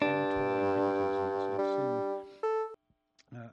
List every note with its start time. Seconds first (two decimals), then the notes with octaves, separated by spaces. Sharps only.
0.02 G2 D4
1.59 G3
2.43 A4